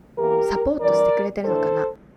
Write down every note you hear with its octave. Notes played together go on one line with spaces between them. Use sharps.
E2 E3 A#3 G4 A#4
F2 E3 G3 D4 A#4 D5
A2 E3 A3 D4 A4 C5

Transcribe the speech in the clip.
サポートしてくれてるのかな？